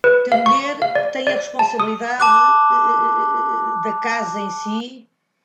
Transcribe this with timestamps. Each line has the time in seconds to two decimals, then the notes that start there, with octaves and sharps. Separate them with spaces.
0.04 B4
0.32 F5
0.46 C#6
0.82 F5
0.95 D5
1.27 D5
1.59 A5
1.80 D#6
2.20 A5 D6 F#6